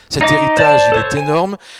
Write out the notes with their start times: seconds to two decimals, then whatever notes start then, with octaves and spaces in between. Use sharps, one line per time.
0.21 D#4 D#5 D6
0.57 C5 D5 A5
0.92 A4 C5 C#5
1.17 G#5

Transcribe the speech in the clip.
Cet héritage, il est énorme,